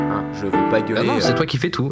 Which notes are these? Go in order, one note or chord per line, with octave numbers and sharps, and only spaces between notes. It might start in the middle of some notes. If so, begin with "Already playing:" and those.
Already playing: D2 D3 B3 D4
E3 G3 D4 A4
E3 B3 E4 G4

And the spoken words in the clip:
Hein, je veux pas gueuler. Ah non, c'est toi qui fais tout.